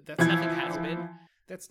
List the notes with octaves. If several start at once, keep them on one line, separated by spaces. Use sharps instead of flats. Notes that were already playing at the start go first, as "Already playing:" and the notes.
E3 F3 E4 G#6